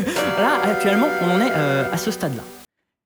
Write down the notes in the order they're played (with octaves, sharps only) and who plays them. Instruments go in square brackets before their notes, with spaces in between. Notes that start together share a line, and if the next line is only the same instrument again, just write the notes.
[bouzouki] F#3 D5 [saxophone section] G3 B3 [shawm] F5